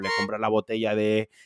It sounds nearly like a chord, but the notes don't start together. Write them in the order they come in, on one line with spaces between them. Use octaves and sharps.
C6 A#4 C#6